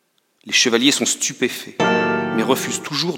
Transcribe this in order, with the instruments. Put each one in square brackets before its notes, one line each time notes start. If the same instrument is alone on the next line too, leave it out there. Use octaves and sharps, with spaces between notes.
[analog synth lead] A2 [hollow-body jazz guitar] D#3 A#3 E4 [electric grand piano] F#3 G4 F6 [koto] A4